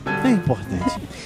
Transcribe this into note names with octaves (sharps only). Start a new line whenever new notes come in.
B1 D3 G3 A4 G#6 D#7
F3
C4
D#5 F5 B5